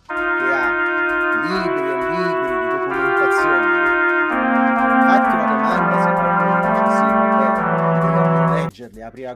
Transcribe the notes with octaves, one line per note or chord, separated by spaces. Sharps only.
D#4 F4
E4 F#4
F4 G4
D#4 F4
A#3 C4
A#3 C4
A3 B3
F3 G3
F3 G3
G3 A3
E3 F#3
E3 F#3